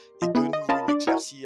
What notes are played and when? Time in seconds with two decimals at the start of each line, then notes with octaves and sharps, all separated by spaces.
0.22 F3 D#5
0.35 B3 E4 G#4
0.53 D#5
0.69 C#4 F4 A#4 D#5 A5 B5
0.88 D4 D5
1.07 D#4 E4 F#4 A#4 C#5 G#5